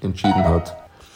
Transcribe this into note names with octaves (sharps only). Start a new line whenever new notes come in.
F#5
A#5
E5
D#5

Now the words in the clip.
entschieden hat.